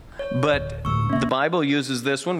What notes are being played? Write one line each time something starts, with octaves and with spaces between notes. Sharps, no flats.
C#5
D1
D2 A2 C#6 E6
A#3 C#4 E5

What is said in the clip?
but the Bible uses this one.